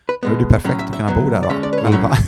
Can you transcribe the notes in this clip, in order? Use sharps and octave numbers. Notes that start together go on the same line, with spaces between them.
B4
B2 G#3 B3
A2 F#3 C#4 C#5
E5
E5
B2 F#3 B3
D5
D3 G#3 C#4 E5
D5
B4
C#5
F#5
A2 F#3 C#4 E5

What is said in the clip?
då är det perfekt att kunna bo där då, själva.